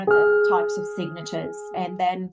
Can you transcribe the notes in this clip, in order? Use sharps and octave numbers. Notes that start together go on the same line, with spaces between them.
G#4 F6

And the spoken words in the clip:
of the types of signatures. And then,